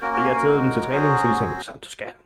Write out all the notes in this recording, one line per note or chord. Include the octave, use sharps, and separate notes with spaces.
A#3 C#4 F#4 A#4
F#4 A#4
F5 G#5
F#4 A#4
G#3 D#4 F#4
C#5
F#3 C#4 F#4 G#4 C5
C4 F#4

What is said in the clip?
jeg taget dem til træning, så de tænkte, så du skal,